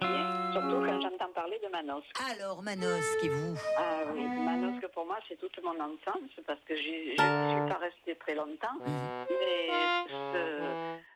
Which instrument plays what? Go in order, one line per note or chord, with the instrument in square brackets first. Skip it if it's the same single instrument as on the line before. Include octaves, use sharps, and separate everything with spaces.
[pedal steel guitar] F#3 F4 [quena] E6
[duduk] C#4 [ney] G#4
[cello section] A4
D#5
B3
[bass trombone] D3 [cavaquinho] A#4 A5
[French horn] B2
C5
F4
C#3
E3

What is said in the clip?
bien. Surtout quand j'entends parler de Manosque. Alors, Manosque et vous? Ah oui, Manosque pour moi, c'est toute mon enfance, parce que je n'y suis pas restée très longtemps, Mhm. mais ce,